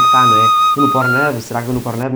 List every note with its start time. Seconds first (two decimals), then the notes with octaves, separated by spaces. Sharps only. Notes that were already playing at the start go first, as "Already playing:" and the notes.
Already playing: D#6
0.78 D#6
1.01 F6